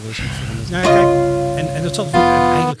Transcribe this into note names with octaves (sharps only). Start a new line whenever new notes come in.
G1 C2
C#3 F4 D#5
F1 F3 B3 F4